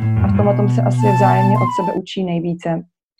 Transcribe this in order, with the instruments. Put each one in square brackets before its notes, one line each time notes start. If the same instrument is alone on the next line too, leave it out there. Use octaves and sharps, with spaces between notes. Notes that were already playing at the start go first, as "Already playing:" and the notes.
Already playing: [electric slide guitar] A2
F#2
G2
A2
B2
[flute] A5
C6
B5
A5